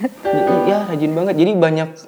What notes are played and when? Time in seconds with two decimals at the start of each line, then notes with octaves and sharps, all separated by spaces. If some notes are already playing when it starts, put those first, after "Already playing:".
0.25 D4 G4
0.47 B3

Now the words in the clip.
y- ya rajin banget. Jadi banyak